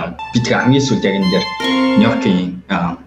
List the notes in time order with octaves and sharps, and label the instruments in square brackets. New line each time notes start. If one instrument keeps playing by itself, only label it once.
[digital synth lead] A5
[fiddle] C6
[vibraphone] C4 C5 [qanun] A#4 C6 C#6 [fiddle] F5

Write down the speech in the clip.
би тэгээ хамгийн сүүлд яг энэ дээр Нью-Йоркийн